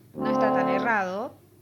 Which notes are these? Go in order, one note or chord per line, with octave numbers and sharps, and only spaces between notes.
D2 C4